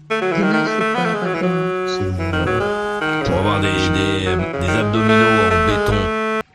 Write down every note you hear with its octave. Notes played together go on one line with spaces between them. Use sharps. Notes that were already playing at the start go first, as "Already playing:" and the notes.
A3
F#3
E3
D#3
D#3
A3
A3
B3
A3
G#3
F#3
E3
F#3
E3
D#3
F#3
G#3
D#3
C#3
D#3
D#3
F#3
E3
C#3
D#3
G#3
A3
A3
A3
G#3
A3